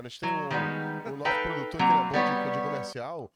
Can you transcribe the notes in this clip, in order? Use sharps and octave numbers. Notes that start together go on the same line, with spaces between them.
F#3
D#3 G3 G#3 B3 D#4
D#4 A4 B4 F5 G5
F#3 G3 A#3 C4
G3 B3 C#5